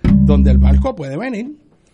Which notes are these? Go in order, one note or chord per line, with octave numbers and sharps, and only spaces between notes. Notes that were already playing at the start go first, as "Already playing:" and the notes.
C#2 G3